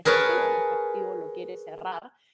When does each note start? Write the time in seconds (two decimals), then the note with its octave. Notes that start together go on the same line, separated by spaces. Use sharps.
0.05 G#4 A#4 B4 C#5 A5